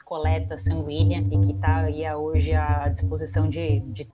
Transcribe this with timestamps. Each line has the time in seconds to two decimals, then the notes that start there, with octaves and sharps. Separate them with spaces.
0.24 F2
0.32 F#2
0.66 F#2
0.99 G2
1.09 F#2
1.17 G2
1.34 G2
1.67 F#2
2.34 F2
2.51 F2
2.69 F#2
2.86 F#2
3.02 F#2
3.35 G2
3.69 G#2